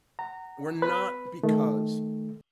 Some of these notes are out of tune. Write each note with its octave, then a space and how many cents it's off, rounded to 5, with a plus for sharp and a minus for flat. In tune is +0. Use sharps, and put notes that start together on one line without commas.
F#5 +20 A#5 -20
B3 +40 B4 +0
D#3 +10 A3 -15